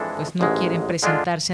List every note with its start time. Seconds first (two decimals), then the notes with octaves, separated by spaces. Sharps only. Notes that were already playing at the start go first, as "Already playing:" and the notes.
Already playing: F2 E3 G#3 D4 A4
0.41 A1 G#2 G#3
1.03 D3 G#3 D4 F4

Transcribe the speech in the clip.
pues no quieren presentarse